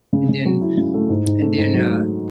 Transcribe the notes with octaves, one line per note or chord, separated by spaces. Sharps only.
C#3
C#3
F#3
E4
C#3
A3
G#2
G#2
A3
G#2
F#3
A3